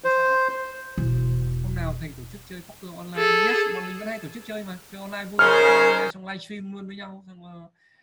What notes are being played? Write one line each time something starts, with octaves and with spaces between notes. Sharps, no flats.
C5
E1
G#4 A4
C#3 C#4 D#4 A#4 C5 F6